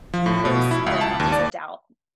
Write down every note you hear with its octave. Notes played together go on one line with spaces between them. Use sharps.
F3
A2
B2
E4
C#2
A5
D#2
D5